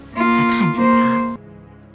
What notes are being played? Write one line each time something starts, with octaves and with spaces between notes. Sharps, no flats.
A#3 F4
A#3 C5